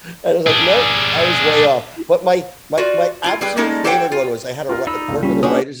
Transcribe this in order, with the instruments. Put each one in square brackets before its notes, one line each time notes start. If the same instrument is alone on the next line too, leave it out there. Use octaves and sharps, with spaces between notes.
[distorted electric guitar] D4 G#4
[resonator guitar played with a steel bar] F4 F#4 D5
E4 F4
G3 G#4 B4 G5
G3 G#3 A#3 C#4 D#4 A4
G4 A4 C5 C#5 F#5 G5
F4
[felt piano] F4 A#4 F6
[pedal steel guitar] D#4 D5 E6 [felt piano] B5
[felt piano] C#2 [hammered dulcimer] A#2 A4
[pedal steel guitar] G3 C#4
[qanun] C#4 D4 G4 [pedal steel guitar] F#5 C#6 D#6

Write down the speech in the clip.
And I was like, nope, I was way off. But my my my absolute favorite one was I had a worked with a writer's